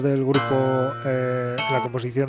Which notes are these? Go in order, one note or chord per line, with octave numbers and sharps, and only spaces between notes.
A#2 B5 C6 E6 F#6 G6
A3 C#7 G7